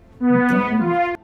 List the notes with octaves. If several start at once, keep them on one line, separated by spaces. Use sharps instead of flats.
B3
F4